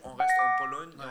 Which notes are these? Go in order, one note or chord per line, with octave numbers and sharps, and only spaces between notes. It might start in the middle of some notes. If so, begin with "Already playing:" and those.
F#5
A#6
D6